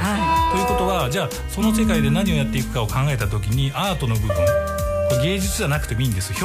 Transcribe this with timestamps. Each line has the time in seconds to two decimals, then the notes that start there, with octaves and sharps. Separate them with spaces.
0.13 E4
0.51 B3
1.60 A3
4.30 D5